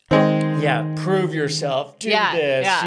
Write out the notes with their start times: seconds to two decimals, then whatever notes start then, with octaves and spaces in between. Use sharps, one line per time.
0.11 D#3 G#3 C4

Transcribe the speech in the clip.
Oh. yeah, prove yourself, do Yeah, this, yeah.